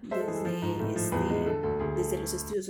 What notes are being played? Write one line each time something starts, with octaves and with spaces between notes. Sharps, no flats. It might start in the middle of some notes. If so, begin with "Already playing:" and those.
G#3 C5 E5
A4
E3 G#4
A4
F3
G#2
A2
F3
E2 G#4 B4
G#3 G#4
D3 A4
D2 A4
D2 G#4
A4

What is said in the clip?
desde, este, desde los estudios